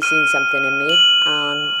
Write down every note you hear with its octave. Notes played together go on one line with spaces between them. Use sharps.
F6 D#7
F#7